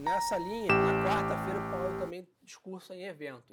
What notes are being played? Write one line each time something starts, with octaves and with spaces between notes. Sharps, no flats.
A#5
A1 G4 E7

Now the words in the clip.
Nessa linha, na quarta-feira o Paulo também discursa em evento.